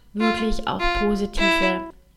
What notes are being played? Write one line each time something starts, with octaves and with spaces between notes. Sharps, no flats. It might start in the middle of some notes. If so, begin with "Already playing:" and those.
F4
F4
E4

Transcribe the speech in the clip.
wirklich auch positive